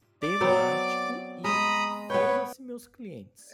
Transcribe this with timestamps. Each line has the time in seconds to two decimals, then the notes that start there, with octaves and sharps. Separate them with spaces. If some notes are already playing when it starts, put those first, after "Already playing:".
0.22 D5 D6
0.41 F#3 B3 C4
1.44 G#3 A#5 B5 D#6
2.10 B3 B4 C#5 G5